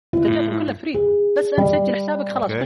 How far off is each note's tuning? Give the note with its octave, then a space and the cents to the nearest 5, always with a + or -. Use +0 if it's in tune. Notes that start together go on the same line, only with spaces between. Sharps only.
E4 +35
G#4 -25
G3 +15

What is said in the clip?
أنت تعرف مم. كله free بس أنت تسجل حسابك خلاص أوكي.